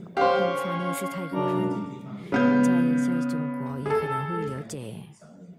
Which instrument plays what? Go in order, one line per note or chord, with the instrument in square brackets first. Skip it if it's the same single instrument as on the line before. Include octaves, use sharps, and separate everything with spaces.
[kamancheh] C#4 C#5 [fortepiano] G4 C5 [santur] F5
[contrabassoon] F#2 [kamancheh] D4 A#5
[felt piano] C#3 B3 G6
G#4 A4